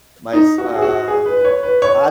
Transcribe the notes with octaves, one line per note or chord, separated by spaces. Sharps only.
D#4
F#4
G#4
F#4
G#4
B4
B4
C#5
B4
C#5